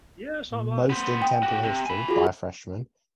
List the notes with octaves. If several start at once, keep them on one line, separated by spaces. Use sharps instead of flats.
B3 C5
G5 D#6
F#4 G4
C3
G#5 B5
F4 F#4 G#4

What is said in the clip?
Yeah, it's not bad. most in Temple history by a freshman.